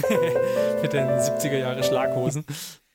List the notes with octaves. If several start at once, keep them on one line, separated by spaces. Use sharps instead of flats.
C5
B2 B4
C5
A3 D5
D5
B2 E5
D5
E5
A3
C3 D5
E5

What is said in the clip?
Mit den 70er Jahre Schlaghosen.